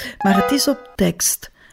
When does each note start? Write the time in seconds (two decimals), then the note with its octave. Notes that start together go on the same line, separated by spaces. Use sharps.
0.21 G#5
0.25 G5
0.30 F5
0.35 D#6
0.40 B4